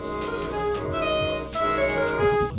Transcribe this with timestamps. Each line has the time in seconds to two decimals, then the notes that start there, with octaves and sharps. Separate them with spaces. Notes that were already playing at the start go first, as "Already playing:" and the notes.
Already playing: F#2 D#3 G#3
0.11 G#4
0.27 A#4
0.32 G#4
0.52 G#4
0.73 F#2 D#3 G#3
0.93 E5
1.01 D#5
1.56 F#2 D#3 G#3 E5
1.77 C#5
1.88 G#4
1.97 A#4
2.18 G#4